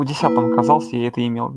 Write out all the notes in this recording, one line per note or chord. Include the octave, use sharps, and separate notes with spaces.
A#3 E4 B4